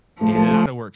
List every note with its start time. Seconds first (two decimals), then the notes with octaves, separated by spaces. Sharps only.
0.20 F3 A3
0.35 A3
0.49 A3